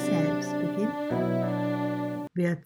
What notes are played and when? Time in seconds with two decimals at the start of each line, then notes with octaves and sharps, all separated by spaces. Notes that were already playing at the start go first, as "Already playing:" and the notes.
Already playing: C3 F#3 A3 D4
0.45 D4
0.77 D4
1.10 B2 F#3 B3 E4
1.42 D4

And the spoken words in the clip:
selbst beginnt, wird